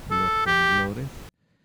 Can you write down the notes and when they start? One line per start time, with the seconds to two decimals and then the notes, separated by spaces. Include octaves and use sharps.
0.11 A4
0.46 G4